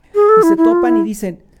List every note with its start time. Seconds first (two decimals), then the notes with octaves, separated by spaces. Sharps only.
0.15 G#4
0.29 A4
0.43 E4
0.57 E4
0.71 F4
0.86 E4